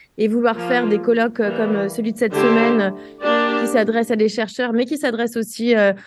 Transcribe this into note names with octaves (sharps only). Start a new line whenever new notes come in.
F3 A#3 F4
E3 G3 A#3
D3 A3 E4 G4 C5
A#3 D4 G4 D5